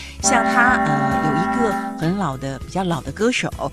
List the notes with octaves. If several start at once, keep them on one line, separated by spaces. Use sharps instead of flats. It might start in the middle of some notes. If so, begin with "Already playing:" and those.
G3 A3 C4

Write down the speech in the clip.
像他呃有一个很老的、比较老的歌手，